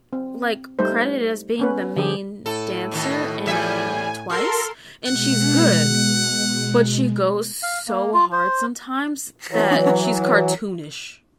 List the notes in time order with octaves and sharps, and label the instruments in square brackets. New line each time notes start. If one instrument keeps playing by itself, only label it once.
[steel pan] C4
G3 A3 D#4 C5
B3 C#4 B4
D3 F3 G4 G#4
[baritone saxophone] A2 [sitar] A4
[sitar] B2 D#3 A4
[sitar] E2 G3 E5 [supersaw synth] G#5
[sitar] F#4 [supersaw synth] A4 A#4 C6
[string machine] B2 G#3 [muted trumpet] F#5
[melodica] F5
A#3
F4
C5
[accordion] E3 F#3